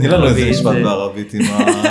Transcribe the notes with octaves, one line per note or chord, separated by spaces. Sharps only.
D#2 C5
D3 F#3 B3 D5